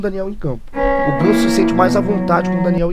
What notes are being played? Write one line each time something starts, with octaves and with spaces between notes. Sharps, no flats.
C#4 B4
A#3 E4
B2
F#3
F#3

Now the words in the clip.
Daniel em campo. O Ganso se sente mais à vontade com o Daniel